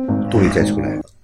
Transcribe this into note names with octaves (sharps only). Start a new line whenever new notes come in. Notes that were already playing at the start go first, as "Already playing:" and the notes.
Already playing: C4
G#1
G#1
G#1
D#3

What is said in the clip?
动力再出来，